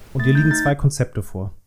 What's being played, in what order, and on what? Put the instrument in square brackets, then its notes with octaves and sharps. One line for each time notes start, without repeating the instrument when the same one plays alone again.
[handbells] A3 A6
D#4 G6
D#4 A6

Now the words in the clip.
Und dir liegen zwei Konzepte vor.